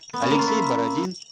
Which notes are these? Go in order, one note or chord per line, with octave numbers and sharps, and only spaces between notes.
B3
C#4
A#3
F4
E4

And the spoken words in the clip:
Aleksej Baradin,